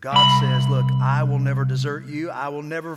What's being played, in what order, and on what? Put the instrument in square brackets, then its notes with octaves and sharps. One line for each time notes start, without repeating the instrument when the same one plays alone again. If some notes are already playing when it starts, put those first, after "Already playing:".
[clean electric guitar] C2 B5